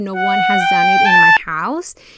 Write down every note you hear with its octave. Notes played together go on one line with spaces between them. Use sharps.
F#5
G5
A5